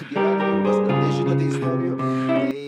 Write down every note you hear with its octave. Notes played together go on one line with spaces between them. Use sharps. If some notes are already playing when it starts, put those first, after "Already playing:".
G3 G4 A#4
G4 A#4
G2
G#4 C5
C#3 F4 G#4
C#3
C3
C3
E4
C#4